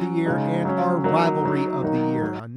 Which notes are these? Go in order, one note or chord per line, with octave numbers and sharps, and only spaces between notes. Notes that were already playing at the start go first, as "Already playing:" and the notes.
Already playing: F#3 C#4
C#3 G#3 D#4
F#3 C#4
F#3 A#3 D#4
F#3 D#4
D#3 F#3 A#3 D#4
F#3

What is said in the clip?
the year, and our rivalry of the year. And